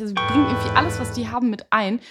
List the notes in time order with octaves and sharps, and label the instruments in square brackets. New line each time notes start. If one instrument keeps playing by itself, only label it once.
[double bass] E2 G#2 [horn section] A4 B4 [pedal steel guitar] G5 C#6